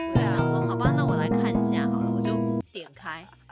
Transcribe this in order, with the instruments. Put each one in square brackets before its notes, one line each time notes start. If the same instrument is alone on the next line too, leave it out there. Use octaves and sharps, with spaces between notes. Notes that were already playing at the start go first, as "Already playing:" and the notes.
Already playing: [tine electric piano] E4
[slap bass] A#2 C#3 [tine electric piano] A#4
[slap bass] B2 D#3 [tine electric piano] A#4
[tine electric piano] A#2
[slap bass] C#3 E3 [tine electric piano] A#3
[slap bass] E3 G#3 [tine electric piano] A#4
[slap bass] G#3 B3 [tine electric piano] A#3
[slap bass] G#3 B3 [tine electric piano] E4
[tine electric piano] A#3
A#2
E4